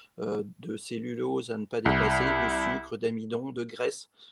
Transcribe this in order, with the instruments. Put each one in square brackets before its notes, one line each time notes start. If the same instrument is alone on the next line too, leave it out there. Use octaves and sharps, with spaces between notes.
[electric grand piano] C2 [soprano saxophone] E4